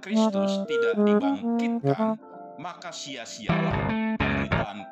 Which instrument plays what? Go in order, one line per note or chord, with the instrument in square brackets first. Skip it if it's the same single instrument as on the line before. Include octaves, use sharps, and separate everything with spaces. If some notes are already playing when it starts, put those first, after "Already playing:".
[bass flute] A3
G3
A#4
G#3
C#4
A#3
C#3
A3
[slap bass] E3 G3
G1 C2
A3
C#2 F#2 C#3
D1 A1 E2